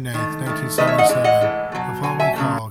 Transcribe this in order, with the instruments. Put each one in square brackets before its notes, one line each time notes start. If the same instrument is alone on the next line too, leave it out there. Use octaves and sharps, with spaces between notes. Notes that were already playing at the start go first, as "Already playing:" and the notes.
[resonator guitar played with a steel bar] D#3 A3
D#3 A3
D#3 A3 B4 D#5
C#5 E5
D#5 F#5
A2 E3 G#3
D#5 F#5
A2 E3 G#3
A3
B2 F#3
B2 F#3 G#5
E5 G#5
C#3 F#3 A3